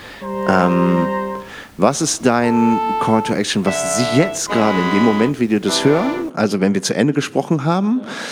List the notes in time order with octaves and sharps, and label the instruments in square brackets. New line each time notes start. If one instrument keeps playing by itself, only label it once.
[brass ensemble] G3 C5 A#5
[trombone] A4
[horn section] D3 E5
F#2 G#3 B5
C3 E3 D4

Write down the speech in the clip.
Ähm, was ist dein Call to Action, was Sie jetzt gerade in dem Moment, wie wir das hören, also wenn wir zu Ende gesprochen haben,